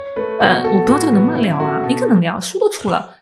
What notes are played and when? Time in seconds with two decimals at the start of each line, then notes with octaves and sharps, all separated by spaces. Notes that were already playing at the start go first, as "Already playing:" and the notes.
Already playing: C#5
0.16 A3 B4
0.40 B2 F#4
0.52 F#4
0.64 A3 A4
0.88 A2 F#4
1.11 E3 B3
1.35 C#3 E4
1.60 A3 F#4
1.83 B2 A4